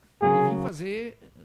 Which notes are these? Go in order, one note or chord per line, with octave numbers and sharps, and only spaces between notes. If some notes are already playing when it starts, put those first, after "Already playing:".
C#3 F#3 A#3 G#4